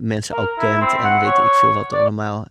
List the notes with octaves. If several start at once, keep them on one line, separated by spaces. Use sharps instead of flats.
A#4
E4
C4
F#5
C#5
D5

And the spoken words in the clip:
mensen al kent en weet ik veel wat allemaal.